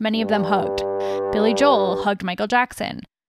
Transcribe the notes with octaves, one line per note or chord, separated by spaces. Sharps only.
G2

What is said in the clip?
many of them hugged. Billy Joel hugged Michael Jackson.